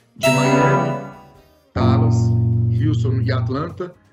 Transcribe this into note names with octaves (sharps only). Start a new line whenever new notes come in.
C#3 G3 B3 E5 A#5
F#2 A#2